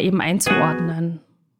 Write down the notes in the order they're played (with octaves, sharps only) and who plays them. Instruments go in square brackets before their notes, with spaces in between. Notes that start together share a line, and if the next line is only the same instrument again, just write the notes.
[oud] B3 [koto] F#4 G#4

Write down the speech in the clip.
eben einzuordnen.